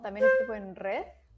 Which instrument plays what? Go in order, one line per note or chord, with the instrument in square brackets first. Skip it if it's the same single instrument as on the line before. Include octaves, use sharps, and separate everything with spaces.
[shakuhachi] C5